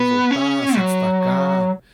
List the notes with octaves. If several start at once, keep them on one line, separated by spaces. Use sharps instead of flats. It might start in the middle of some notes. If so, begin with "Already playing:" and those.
Already playing: B3
C#4
F#3